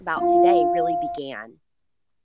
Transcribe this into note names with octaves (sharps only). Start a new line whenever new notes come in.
F4